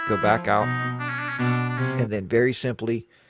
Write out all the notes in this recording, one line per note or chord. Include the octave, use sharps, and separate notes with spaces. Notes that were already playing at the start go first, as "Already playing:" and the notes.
Already playing: E4
F3
B2 D#4
D4
C#4
D4
C#4
B2 D4
D4
C3 C#4